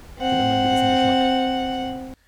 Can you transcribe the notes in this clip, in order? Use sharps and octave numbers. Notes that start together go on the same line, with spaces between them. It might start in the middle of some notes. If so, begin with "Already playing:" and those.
C4 F#5